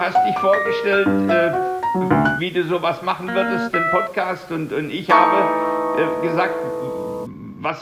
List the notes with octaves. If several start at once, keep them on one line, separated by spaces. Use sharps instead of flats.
F#5
D6
A#6
A#4
F6
G2
E5
F#4
A#5
F#3
D2
F#6
A#3
E5
E3 A3 D#4 C#6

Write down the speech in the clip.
hast dich vorgestellt, äh, wie du sowas machen würdest, den Podcast, und, und ich habe gesagt, was